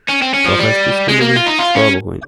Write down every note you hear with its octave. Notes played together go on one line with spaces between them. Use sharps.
C#4
C4
C#4
F3
G3
G#3
A#3
F4
D#4
F4
C#4